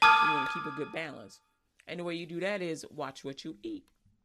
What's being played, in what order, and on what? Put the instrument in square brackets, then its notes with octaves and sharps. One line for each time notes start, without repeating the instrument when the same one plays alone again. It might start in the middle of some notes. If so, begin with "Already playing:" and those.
[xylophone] A5 D6 D#6 F6 G#6